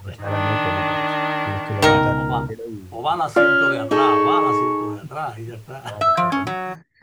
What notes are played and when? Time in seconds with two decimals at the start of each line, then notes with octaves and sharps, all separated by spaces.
0.24 D#3 D4
1.82 C#2 B2 D#3 A#4
3.36 C#4 F4 D5 F6
3.91 D#4 G#4 A4 C#6
6.01 E5
6.17 F3
6.32 C#4
6.47 F#3